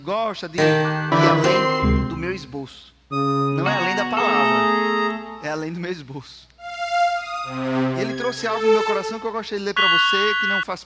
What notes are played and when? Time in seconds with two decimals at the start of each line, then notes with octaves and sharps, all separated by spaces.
0.58 D#3 G4 A5
0.84 D6 F#6
1.12 D3 E3 B4
1.44 C4 F#4 C5 C6
1.82 D2 C3 G#3
3.12 C#3 D#6
3.66 B3 F#4 C#5 A#5
4.17 A3 G#4 A4 A#5
6.58 F5
7.15 D#6
7.43 C3
8.01 G#6
8.37 A4
9.76 C#6 F#6 G#6 B6 F7 G7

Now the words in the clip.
gosta de ir além do meu esboço. Não é além da palavra, é além do meu esboço. E ele trouxe algo no meu coração que eu gostaria de ler para você, que não faz